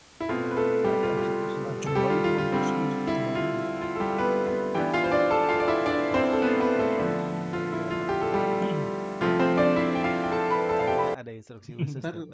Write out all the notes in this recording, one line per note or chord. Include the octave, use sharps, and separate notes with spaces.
E4
B2 A3 C4 F4
B4
A3 A4
G3 G4
F4
G4
F4
A4
G3 G4
F4
F4
F4
D3 G3 C4
E4
F4
F4
A4
G3 G4
A4
B3 B4
B3 B4
E3 B3 D4 G4 G5
F4 F5
C5
D4 D5
A4 A5
F4 F5
D5
E4 E5
D4 D5
C4 C5
A4
B3 B4
B3 B4
A3 A4
D3 F3 B3 D4
F4
E4
F4
G4
A4
G3 G4
C3 F3 A3 C4 F4
C4 C5
D4 D5
E4 E5
G5
F4 F5
G5
A4 A5
B4 B5
A4 A5
F5
G4 G5
B5